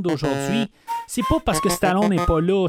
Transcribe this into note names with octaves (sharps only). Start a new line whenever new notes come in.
D#3
C#3
A#5
C6
D#3 C#6
F3
D#3
F3
F3 D#6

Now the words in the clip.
d'aujourd'hui, c'est pas parce que Stallone n'est pas là,